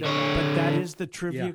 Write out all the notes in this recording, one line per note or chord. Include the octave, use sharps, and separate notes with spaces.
D3 C#5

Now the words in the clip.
don't, that? but that is the trivia Yeah.